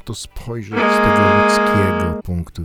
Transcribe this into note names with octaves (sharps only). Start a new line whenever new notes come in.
G#3 A#3